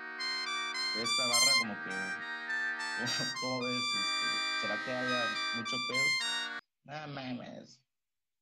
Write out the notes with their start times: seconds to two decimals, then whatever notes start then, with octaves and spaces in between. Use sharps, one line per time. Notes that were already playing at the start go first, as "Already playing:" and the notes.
Already playing: A#3 D#4 F#4
0.17 C6
0.47 D6
0.75 C6
1.04 D6
1.32 C6
1.61 A#3 D#4 G4
1.90 G5
2.19 A#5
2.48 A5
2.77 A5
3.05 A#5
3.34 C6
3.62 D6
3.91 C4 D#4 G4
5.06 D#6
5.35 D6
5.64 D6
5.92 C6
6.21 A#3 D4 F#4 A#5